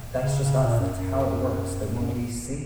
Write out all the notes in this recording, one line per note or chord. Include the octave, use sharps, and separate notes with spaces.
C#3
C#3
A#2
F#2
F#2
F#2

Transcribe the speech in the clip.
that's just us. That's how it works. That when we see